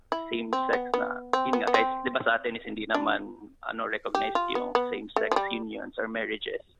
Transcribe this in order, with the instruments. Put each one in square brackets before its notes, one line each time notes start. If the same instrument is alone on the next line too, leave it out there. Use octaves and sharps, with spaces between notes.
[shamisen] E4
C4
B3
B3
C4
B3
B3
C4
D4
G4
F4
B3
B3
A3
F3
G3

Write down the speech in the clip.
same-sex na, yun nga, kahit di ba sa atin is hindi naman ano, recognized yung same-sex unions or marriages.